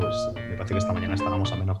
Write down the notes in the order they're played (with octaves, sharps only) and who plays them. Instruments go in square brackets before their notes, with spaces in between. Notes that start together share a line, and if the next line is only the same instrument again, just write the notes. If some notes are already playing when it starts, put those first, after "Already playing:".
[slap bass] A#2 [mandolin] D#5
[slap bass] A#2 [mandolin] D5
[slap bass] A3 [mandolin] D#5
[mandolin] D5
[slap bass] D4
[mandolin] C5
[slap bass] A#2 [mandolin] D5